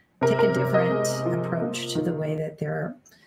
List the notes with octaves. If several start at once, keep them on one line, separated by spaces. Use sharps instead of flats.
C3 A#4
A#4
C3
D#5
G#3
F3
A#3
D#3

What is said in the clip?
take a different approach to the way that they're